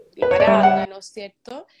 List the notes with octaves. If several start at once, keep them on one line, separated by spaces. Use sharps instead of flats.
B4
C#5
D5
G3 E5
F#5